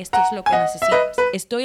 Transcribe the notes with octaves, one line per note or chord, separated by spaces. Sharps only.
F#5 A#5
G#5
D#5 F#5
E5
B4 D#5
B4